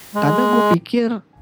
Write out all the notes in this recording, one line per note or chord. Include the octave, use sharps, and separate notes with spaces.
G#3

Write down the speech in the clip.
karena gue pikir